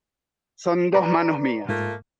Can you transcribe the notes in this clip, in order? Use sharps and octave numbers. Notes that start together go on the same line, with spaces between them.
B4 D5 A#5
G#2 A3 A#3 F4